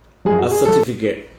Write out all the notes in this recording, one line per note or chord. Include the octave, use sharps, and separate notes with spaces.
F#2 F3 G#4
F#4
G#4
F3 A4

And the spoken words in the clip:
a certificate.